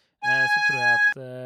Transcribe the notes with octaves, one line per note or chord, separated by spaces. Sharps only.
G#5